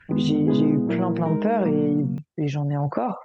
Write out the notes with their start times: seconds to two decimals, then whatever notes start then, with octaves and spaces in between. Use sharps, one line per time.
0.09 F#2 D#3 G#3 B3
0.48 B2 G#3 B3 E4 G#4
0.86 A#2 F#3 A#3 E4 A#4
1.26 G#3 D#4 A#4
1.65 B2 F#3 A#3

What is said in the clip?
J'ai eu plein, plein de peurs et, j'en ai encore.